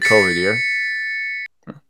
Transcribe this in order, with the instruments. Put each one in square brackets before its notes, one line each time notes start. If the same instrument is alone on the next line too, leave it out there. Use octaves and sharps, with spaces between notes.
[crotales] A6 B6 C#7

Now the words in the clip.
COVID year.